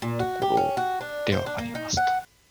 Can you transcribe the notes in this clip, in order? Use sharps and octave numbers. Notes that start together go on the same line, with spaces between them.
A#2
F#4
G4
C#4
F#4
D4
C5
D4
A#3
D#4
F#5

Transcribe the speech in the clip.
ところではありますと。